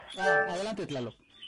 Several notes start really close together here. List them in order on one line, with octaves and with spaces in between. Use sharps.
G5 A4 D5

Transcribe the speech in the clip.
Ah, adelante, Tlalo.